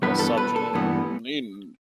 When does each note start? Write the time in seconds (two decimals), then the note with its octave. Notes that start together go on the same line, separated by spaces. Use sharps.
0.02 G2 E3 G3 B3 B4
0.19 A4
0.37 B4
0.56 A4
0.73 G2 E3 G3 B3